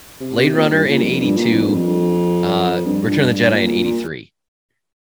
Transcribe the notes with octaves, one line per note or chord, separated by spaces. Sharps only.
C3
C3
A#2
G2
A#2
F2
G2
A#2
F2
G2
F2
G2
G2
A#2
A#2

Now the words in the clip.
Blade Runner in 82, uh, Return of the Jedi in 83.